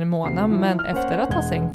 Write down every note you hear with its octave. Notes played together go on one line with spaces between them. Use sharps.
D2 C3 C7
F3 E4
F6
A#3 C#4 A#4 C5 F#5
E1 E2 G#3 F#5 G#6 G7